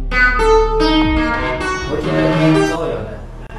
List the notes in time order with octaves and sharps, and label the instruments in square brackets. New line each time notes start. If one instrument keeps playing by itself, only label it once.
[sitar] B3
A4
D#4
A#3
B2
F#4
D#2
D#3
G4